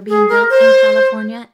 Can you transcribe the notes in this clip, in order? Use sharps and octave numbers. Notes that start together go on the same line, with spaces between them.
G#4
A#4
C5